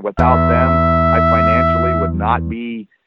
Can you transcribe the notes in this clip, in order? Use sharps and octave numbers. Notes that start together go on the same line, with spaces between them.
E2 E5